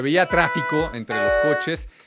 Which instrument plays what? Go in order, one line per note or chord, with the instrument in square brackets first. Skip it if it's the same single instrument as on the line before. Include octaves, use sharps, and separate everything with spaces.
[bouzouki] E4
[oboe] B4
[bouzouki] D3 G#5 [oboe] F#4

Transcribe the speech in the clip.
veía tráfico entre los coches